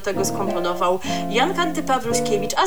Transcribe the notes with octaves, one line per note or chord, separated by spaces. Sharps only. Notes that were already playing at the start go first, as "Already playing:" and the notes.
A#2 D#3 A3 A#3 C4 E4
F4 C#5 D#5 E5 F#5 G5
F3 A3 C#4
D3 A#3 A4 B4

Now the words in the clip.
tego skomponował Jan Kanty Pawluśkiewicz, a